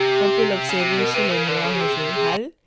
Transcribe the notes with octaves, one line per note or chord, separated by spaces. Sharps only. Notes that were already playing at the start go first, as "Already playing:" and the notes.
Already playing: C3 G4
C#3
C3 F#4
B2 A#4
C3 B4
C#3 A#4
D3 A#4
C#3 A4
G4
C3 G#4
A#4
G#4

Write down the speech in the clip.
On peut l'observer chez les Noirs en général,